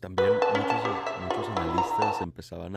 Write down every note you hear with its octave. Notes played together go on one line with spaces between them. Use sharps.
B4
A5
C#4
A5
G4
E5
F4
E4
A#5
A5